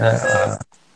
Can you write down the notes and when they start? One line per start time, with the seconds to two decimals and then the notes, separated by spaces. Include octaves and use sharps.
0.24 C5 G#6